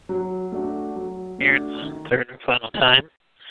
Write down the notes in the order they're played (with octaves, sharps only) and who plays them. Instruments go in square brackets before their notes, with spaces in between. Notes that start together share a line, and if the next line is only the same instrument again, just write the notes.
[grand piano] F#3
A3 D4 F#4
F#3
A3 D4 F#4
D#3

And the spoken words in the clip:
Here. Third and final time.